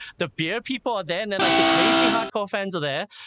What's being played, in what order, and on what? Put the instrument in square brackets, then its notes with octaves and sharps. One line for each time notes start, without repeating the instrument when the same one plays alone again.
[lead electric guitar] E4 G4